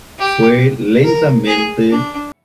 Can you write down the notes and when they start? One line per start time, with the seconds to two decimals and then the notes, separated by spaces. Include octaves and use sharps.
0.19 G4
1.04 A#4
1.47 G#4
1.90 D4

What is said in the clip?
fue lentamente